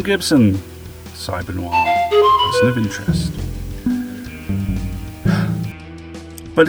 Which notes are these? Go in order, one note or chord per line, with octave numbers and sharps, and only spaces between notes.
A5
F5
G#4
C6
B5
B4
B1 E2 D#3 F3
F1
B3
G2
G#1 F#2
A2 E3 F3 G3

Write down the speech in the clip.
Gibson, cyber noir, person of interest. But